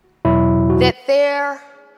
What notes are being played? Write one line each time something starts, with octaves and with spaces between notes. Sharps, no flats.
E2 B2 F#3 E4
F#4